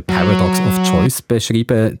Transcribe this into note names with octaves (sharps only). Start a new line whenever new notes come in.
F#3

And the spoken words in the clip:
Paradox of Choice beschreiben.